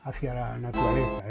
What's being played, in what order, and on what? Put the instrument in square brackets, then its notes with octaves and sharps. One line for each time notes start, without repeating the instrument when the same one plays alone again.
[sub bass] D1
[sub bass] G#1 [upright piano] C#2 C6 [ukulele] E4 A5 [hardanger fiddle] C5 E5